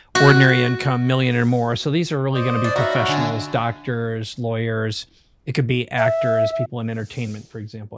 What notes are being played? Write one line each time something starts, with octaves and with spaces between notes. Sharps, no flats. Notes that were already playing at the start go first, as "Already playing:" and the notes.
F#4
C5 D5 D#5
D4
D#4 F#4 C#5 E5 F5 A#5 B5
D3 G#5 A5
E5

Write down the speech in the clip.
ordinary income, million or more? So, these are really going to be professionals, doctors, lawyers. It could be actors, people in entertainment, for example.